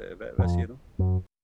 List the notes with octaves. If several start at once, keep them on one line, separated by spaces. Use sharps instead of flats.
F#2
F2
F#2